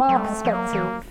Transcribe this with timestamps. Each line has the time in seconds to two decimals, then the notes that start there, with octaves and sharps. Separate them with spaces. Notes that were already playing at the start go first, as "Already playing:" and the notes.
0.09 F#3 A3
0.18 G3
0.23 G#3
0.45 F3
0.52 F#3 A#3
0.73 E3